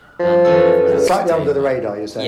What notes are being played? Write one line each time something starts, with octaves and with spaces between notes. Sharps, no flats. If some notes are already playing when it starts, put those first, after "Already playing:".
F3
E3 C#4 A4
C#2